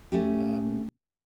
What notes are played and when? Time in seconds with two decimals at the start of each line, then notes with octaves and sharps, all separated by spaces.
0.12 A3 C#4 G4